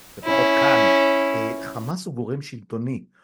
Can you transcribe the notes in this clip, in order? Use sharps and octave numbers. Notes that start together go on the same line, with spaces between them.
C#4 E4